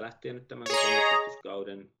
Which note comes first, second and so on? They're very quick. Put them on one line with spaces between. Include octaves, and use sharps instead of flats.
C#5 G#4 A#5 D#5